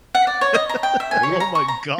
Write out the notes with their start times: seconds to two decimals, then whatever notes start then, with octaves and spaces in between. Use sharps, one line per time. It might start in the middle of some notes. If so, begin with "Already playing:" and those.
0.15 F#5
0.27 D5
0.41 C#5
0.54 D#5
0.69 A#5
0.83 G5
1.00 E5
1.11 G#5
1.23 C#5
1.40 A#5
1.55 C#6
1.68 A#5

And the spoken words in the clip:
Well, he, Oh my god!